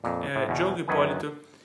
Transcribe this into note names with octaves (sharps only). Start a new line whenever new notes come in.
F2 A#2
A2
E2 B2
F#2 D#3 F#3 B3 B4 G#5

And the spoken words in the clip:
é, Diogo Hipólito,